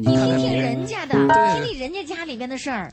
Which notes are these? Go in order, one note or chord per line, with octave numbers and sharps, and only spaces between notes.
C3
C#3
E5 A#5 G6